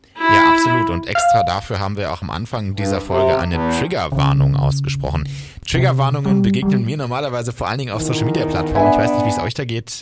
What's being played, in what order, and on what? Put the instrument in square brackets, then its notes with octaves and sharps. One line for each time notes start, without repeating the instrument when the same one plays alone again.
[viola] E4
[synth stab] F5
[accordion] G2
C3
E2
[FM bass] C#3
C3
G3
G3
[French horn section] E2 D#3 E3
[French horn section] B3 D4 [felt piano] B4 E5 G#5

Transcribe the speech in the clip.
Ja, absolut. Und extra dafür haben wir auch am Anfang dieser Folge eine Triggerwarnung ausgesprochen. Triggerwarnungen begegnen mir normalerweise vor allen Dingen auf Social Media Plattformen. Ich weiß nicht, wie es euch da geht.